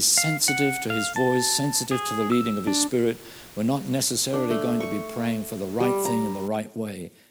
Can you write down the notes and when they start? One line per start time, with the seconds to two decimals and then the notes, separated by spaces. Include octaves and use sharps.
0.18 F5
0.48 F#5
0.90 F5
1.16 A5
1.91 G#4
2.32 E6
2.67 D4
4.34 D4
4.50 A3
4.80 C#6
5.80 G3
6.05 A#5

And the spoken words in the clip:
sensitive to His voice, sensitive to the leading of His Spirit. We're not necessarily going to be praying for the right thing in the right way